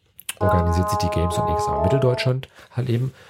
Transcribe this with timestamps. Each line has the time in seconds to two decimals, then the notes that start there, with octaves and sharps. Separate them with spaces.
0.41 G#3
1.31 G#3
1.76 A3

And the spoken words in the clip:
organisiert sich die Games und XR Mitteldeutschland halt eben.